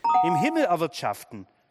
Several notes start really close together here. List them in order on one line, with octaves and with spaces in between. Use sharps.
A#5 D#6 F#5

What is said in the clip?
im Himmel erwirtschaften